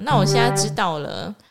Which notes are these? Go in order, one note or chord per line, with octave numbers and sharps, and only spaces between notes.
D3 G3